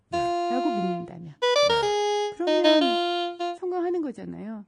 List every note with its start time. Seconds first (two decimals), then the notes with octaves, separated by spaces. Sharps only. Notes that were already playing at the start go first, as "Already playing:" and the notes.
0.14 F4
1.43 B4
1.56 D5
1.70 A#4
1.83 G#4
2.47 D#4
2.65 D#4
2.81 F4
3.40 F4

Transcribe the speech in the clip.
네. 라고 믿는다면. 네. 그러면 성공하는 거잖아요.